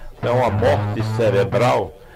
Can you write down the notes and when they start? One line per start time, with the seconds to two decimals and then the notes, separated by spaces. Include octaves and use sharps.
0.23 A#2
0.48 G2
0.58 F#2
0.67 G2
0.75 G#2
1.00 A2
1.26 A#2
1.52 B2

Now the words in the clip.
é uma morte cerebral,